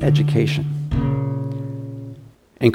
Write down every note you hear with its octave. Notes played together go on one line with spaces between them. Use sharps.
D3
A#2 C#3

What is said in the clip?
education. And